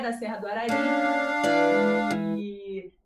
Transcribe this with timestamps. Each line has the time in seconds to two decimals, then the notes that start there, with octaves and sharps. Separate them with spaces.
0.69 A#3 C#4 D4 F5
1.44 E3 B4 D5
2.11 E3